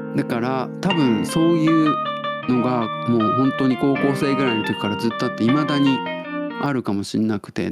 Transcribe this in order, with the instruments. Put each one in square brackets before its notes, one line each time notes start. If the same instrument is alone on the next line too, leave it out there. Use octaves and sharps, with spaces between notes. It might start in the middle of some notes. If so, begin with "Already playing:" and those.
Already playing: [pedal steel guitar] D#3 A3 C4 A#4
D3 A3 C4 A#4 A#5
C5 C6
D5 D6
D#5 D#6
D5 D6
D5 D6
D#3 A#3 D#4 D#5
D5 D6
D#5 D#6
D5 D6
F4 F5
D#3 G3 C4 D4 D5
D#4 D#5
A#4 A#5
A5
A#4 A#5
D5 D6
F3 C4 D5 D6
C5 C6
A#4 A#5
D#4 D#5
D4 D5
A#3 A#4